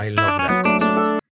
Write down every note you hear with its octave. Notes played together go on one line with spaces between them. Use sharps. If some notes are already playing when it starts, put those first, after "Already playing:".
E4
D4
C#4
F#3 B3
A3 D4
A3 D4
A4